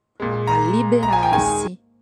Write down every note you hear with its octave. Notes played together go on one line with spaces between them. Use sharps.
A#2 G#3
A#5
A#5
G#5
G5
D#2 D#3 G#3 G#5